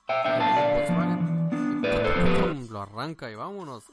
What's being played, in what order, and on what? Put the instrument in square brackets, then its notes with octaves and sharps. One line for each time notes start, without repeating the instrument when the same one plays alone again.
[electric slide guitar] E5 G5
B3 D4 E5 G5
F5 A5
D3 D5 F5
F3 B3 D4
E3
B3 D4
A2 B4 D5
A4 C5
F3 B3
G4 B4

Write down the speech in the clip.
y hay un Volkswagen. Y lo arranca y vámonos.